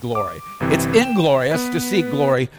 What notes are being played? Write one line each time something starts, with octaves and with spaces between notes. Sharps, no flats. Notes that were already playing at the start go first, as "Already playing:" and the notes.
D6
G1 C3 E3 C4
G5 E7
B3 B4